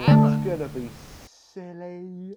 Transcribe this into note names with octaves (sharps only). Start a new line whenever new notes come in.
D3 A3